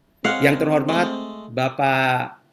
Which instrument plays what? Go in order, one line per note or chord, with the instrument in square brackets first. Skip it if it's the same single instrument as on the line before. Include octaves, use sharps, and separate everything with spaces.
[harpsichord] G#3 A#4 C#5 [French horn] C4 [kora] F5 F#5
[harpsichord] G#3 A3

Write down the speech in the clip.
Yang terhormat Bapak